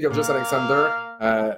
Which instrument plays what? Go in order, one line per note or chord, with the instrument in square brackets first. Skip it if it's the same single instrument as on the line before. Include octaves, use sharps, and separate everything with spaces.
[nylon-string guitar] A#2 [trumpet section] A#3 F5